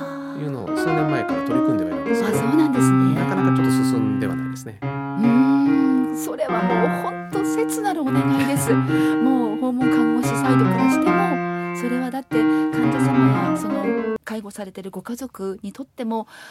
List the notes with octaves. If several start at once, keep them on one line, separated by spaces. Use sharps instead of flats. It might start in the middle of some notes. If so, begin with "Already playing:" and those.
Already playing: C#4
D#4
F#4
F4
D#4
F4
C#4
D#4
C#4
A#3
A3
C#3
C3
C#3
C3
C3
C#3
C#3
D#3
F3
F#3
F3
F3
D#3
C3
C#3
C#3
C3
D#3
D#3
C#3
C3
F#3
C4
D#4
F3
D#3
D#3
C#3
C3
C#3
C3
C#3
F3
D#4
D#4
C#4
A#3
A3